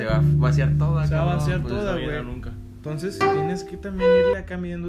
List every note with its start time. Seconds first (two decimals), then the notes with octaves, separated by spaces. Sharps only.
0.09 D2 D3 F3
3.21 G4
3.99 B4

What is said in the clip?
Se va a vaciar toda, Se va a vaciar pues, toda, güey. nunca. Entonces Sí. tienes que también irle acá midiendo.